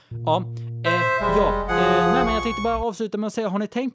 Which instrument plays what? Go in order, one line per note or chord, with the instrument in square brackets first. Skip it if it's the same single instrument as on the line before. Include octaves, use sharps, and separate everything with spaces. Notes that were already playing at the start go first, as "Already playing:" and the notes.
[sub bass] A#2
[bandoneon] C5 E5
[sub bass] F1 [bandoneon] G3 G#3
[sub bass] F#1 [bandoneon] F3 G#4 F#5
[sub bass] B1 [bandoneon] C#6